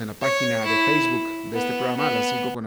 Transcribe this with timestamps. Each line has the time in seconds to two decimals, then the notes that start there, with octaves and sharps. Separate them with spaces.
0.22 C#5
0.66 E4
1.54 B3
1.98 B3